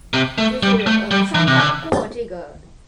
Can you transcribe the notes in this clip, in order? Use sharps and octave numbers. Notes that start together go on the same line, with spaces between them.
C3
A3
G3
A3
G3
E3
C3
D3